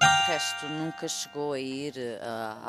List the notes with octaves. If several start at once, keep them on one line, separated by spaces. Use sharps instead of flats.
F5 G5 A#5 D6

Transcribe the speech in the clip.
De resto, nunca chegou a ir uh,